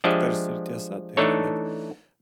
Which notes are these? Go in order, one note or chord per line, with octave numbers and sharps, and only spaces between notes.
F3 G#3 D4 G4 D#5 E5
E3 A3 D4 D#4 A4 C#5